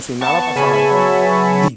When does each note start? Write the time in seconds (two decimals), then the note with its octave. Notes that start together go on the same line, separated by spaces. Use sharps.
0.21 B3 A5 C#6
0.39 A5 C#6
0.56 C#3 G#5 B5
0.73 E5 G#5
0.91 F#3
1.25 F#3